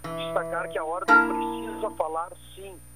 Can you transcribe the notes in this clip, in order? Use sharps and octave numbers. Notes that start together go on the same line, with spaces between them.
E3
A#3 D4 E4 A#4 A5 A#5